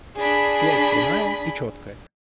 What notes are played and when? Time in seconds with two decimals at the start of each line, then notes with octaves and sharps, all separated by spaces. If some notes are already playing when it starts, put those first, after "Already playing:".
0.19 D4 G#4 B5 B6